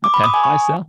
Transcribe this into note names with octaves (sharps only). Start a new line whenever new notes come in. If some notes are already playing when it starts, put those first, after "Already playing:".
D6
B5
D#6
G#5
C#6